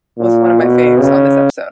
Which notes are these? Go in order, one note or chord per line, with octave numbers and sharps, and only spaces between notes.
A#2
B2
C#3